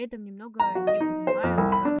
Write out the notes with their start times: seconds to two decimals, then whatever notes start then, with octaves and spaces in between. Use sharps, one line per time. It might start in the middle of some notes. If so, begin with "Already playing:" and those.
0.60 A#5
0.75 F#4
0.87 D#5
1.00 D#4
1.27 C5
1.43 F2
1.58 C2
1.72 B5
1.85 D4